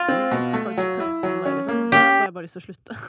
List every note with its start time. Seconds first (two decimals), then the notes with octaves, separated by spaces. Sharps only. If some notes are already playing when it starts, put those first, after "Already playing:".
Already playing: F4
0.08 C4
0.31 B2
0.53 A3
0.77 F#3
1.00 E4
1.23 F#3
1.45 C#4
1.68 A#3
1.92 C#4 G4